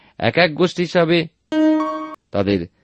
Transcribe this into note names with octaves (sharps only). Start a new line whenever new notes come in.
D#4
C#6